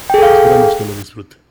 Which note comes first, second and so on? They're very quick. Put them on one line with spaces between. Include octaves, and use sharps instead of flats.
G5 G#4 A4 F5